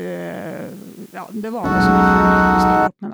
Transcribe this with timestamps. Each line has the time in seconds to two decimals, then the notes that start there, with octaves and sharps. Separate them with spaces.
1.64 D#1 B1 G#3 C#4 D#4 F#4 A4 F#5